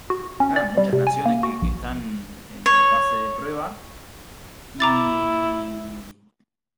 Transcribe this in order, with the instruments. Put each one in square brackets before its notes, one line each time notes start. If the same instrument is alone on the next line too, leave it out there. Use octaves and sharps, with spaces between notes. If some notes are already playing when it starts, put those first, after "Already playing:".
[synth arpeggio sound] F#4
C#4
D5
G3
C3
G#5
A#3
F#4
A#1
[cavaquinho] C#5
[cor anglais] E4 [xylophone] A#5 D6 A6